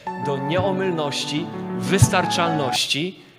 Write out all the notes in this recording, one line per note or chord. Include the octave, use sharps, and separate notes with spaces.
F#3 A5
C#3
C#3
D4
B3
B3
B3
D3
A2
F#3
F#3
B3
A2 A5
A2
G#5
C#4
A2 F#5